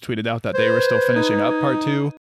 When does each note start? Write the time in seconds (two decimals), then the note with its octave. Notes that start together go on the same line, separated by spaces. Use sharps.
0.54 B4 C5 G#6
1.16 D#4